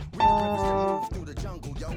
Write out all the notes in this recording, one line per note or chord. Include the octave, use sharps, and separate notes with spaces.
G#3 A5
G3